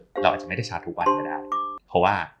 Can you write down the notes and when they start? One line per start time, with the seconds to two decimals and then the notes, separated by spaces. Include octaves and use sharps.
0.16 D4 G4 C5 F5
1.01 A5
1.06 D4 G4 C5 C6
1.52 D6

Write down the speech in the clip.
เราอาจจะไม่ได้ชาร์จทุกวันก็ได้เพราะว่า